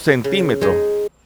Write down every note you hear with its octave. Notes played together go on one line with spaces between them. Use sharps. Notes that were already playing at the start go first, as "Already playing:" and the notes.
C#3
G#3 D#4 G#4